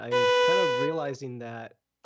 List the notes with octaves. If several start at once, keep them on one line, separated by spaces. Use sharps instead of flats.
B4